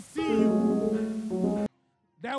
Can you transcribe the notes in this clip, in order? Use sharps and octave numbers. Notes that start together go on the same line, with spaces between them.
G#4
A3
G#3
F#3
G#3
G#3
A3
F#3
G#3